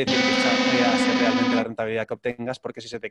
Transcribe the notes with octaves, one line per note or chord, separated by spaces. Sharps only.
B3 C4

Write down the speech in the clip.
decir que esa vaya a ser realmente la rentabilidad que obtengas, porque si se te